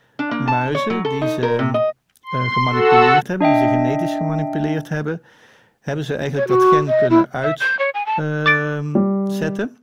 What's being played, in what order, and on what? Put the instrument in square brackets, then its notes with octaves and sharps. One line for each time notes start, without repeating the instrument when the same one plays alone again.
[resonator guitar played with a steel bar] D4
A#3
A5
C#5
F#3
A4
D#4
A#4
C3
D#5
[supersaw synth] C6
F#4 A4 F#5 E6
[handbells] D4 D#5 E5 G5
[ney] C#5
F#4
D#5
E4
[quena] E5
G6
C#5
G#5
A5
[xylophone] D6 A6 D7
[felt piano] G3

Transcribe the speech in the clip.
muizen die ze uh, gemanipuleerd hebben, die ze genetisch gemanipuleerd hebben, hebben ze eigenlijk dat gen kunnen uitzetten.